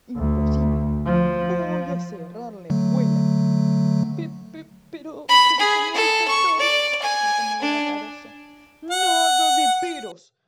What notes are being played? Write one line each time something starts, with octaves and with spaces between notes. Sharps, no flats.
D2
F3
D3 F#3 A3
B5
G#4
A4
C#6
D5
G#5
D4
F#5